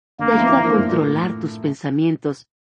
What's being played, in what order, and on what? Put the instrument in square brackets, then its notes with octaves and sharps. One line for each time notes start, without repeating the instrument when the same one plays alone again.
[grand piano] D3 [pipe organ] A#3
[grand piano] F3 A3 C4 E4
E3
A#3 D4 F4 A#4
A2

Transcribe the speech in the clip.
te ayuda a controlar tus pensamientos